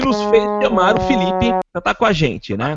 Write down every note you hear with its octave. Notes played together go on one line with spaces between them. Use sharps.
G#3
F#3